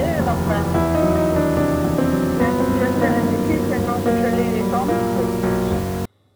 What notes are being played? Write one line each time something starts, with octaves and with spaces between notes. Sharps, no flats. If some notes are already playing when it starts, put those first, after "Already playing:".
Already playing: F1 D#2 C#3 E3
F1
E3
E2 E4
D#4
F#3
D#4
D#3
D4
C3 D4
E2
C4
F#3
G1 B3
C4
G1
B3
D#3
A#3
F#2
G1
G1
B1 A#3
B1
G3
A#2 A#3
B1
B1
F#1